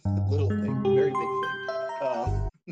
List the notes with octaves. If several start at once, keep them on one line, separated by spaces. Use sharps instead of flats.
G2
G#3
C3
G4
C6
G6
E5
A#5
F#5
G1